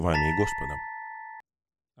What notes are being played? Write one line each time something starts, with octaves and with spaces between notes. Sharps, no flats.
A5 A#5 A6 B6